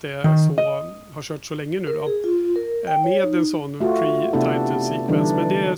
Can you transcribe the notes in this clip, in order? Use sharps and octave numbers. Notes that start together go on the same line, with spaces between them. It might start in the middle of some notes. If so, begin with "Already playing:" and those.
D#3
D#5
A#4
G#4
F4
A#4
G5
C#5
D#4
A3 F4 F#4
C3 A3 B3 D4 E4 A4
D3 E3 G3 D4 D#4